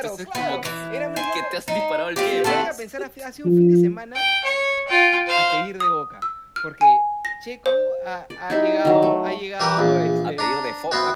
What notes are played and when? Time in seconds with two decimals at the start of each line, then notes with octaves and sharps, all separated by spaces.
0.35 B3
0.65 E3
1.16 C5 G#5
1.68 D#4
2.16 C4 F4 G4
2.44 A3 B3 C4 A4
3.45 F3
4.15 G5
4.44 C#5
4.88 F4 G5
5.26 C5 F5
5.80 D#6
6.22 E6
6.56 F6
6.81 G#5
7.25 A#6
7.66 C5
8.30 D5
8.50 D#4 E4 G4
8.85 D#3 F#3
9.02 A3
9.60 E3 G4 A#4 B4
9.77 A#1 E2
10.38 D4 A#5
10.91 B3 C4 E4 F#4